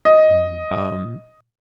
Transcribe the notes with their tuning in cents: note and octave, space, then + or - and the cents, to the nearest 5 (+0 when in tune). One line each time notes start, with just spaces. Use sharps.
D#5 +5